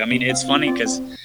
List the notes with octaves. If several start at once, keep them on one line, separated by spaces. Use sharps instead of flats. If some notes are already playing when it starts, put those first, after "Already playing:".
Already playing: D5
C3
C4 F5
F4
C4 D5
C4